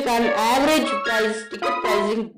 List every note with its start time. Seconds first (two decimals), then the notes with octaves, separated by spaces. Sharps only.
0.23 C#5 D5
0.83 C#5 C#6 E6
1.05 F6 G#6 A#6
1.62 F4 B5 D#6
1.84 F#4 E5 B5 C6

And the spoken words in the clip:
कारण average price ticket pricing